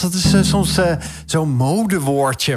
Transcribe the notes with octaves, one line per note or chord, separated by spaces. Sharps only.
D2 D#3 G3 B3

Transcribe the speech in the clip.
Dat is soms zo'n modewoordje.